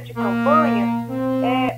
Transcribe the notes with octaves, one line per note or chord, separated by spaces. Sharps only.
A#3
C4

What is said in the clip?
de campanha, é,